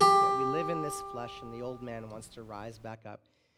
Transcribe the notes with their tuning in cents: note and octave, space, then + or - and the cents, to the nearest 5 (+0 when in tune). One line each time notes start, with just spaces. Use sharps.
G4 +15